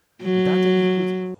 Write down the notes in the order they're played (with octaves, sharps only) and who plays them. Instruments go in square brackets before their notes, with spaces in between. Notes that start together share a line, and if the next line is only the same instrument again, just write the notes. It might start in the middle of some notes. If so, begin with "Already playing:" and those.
[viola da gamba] F#3